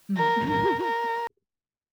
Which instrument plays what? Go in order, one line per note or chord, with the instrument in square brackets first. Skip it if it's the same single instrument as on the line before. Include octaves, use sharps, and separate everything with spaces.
[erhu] A#4
A#4
A#4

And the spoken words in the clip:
Mm.